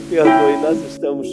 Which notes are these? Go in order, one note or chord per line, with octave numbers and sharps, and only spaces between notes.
E4 G5